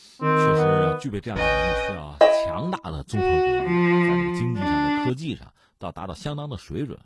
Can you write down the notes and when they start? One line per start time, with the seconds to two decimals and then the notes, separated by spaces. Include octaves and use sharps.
0.22 D#3 C4
0.58 B3
1.36 A1 C#4 B4 D#5 G5
2.21 E4 D#5 G5
3.14 F#4
3.63 F3
4.57 D4